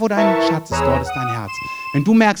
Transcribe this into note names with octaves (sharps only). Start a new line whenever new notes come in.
E4 A#4 B4 E5 A5 C#6
E2 G#4 B4 C#5 A#5 E6
F#5 D#6
C6 E7